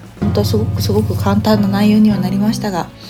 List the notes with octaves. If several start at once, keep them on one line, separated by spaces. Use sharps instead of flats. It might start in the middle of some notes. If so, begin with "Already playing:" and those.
F#2 A2 C#3 F3
A#2 F#3 B3
C3 G3 A#3 B3